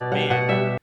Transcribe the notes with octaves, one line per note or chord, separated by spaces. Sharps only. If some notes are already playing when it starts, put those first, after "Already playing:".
Already playing: B2 D5
G3 F#5
B2 F#5
G3 E5